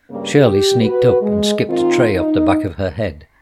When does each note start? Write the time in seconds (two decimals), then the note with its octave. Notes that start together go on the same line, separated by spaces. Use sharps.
0.10 G2 C#3 G3 A#3
0.39 G4
0.80 F#4 B4
1.21 G#3
1.67 D#3 C4 F4
2.15 D#4